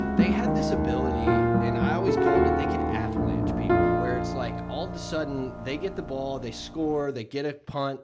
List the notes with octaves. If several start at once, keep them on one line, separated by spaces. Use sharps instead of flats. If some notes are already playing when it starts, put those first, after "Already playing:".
Already playing: C#2 C3 F#4
C#2
D#3
D#2
D#2
A#2 F4
C2
C2
C#3 A4
F#4
F4
D#2 F#4
D#2
A2
A#1
A#1
F2 F4